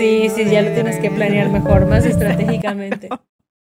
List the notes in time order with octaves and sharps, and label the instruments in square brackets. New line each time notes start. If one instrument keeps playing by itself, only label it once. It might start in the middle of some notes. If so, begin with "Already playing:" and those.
Already playing: [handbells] A4
[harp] A3
E3
D3
G3
D3
[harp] F3 [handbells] C#5
[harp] A#3
[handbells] D5
[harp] E2